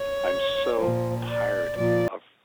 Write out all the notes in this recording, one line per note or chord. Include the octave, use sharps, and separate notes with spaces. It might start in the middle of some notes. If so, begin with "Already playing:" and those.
Already playing: C#5
A#2 F3
D5
A#2 F3 D5